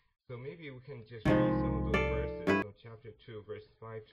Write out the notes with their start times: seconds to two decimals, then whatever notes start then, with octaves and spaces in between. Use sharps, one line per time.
1.25 C2 D#3 F3 G#3
1.94 A4 D5 F5
2.47 G2 E4 B4